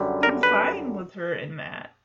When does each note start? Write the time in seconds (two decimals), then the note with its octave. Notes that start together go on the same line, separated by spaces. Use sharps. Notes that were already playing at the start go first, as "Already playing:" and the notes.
Already playing: F#2 D3 G3
0.23 A#4
0.43 B4